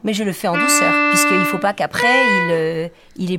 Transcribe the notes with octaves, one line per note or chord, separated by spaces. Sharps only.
D4
B4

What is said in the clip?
Mais je le fais en douceur, puisqu'il ne faut pas qu'après, il, euh, il ait